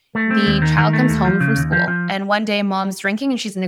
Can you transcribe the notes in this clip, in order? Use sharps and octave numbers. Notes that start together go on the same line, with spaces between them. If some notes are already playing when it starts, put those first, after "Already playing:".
A3
C4
D#2
D#3
D#3
A3
D#2
F3
C#3
D#2
F3
F3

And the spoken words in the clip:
the child comes home from school and one day mom's drinking and she's in a